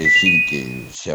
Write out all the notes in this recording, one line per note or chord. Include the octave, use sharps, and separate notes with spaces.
B6
F7
D#7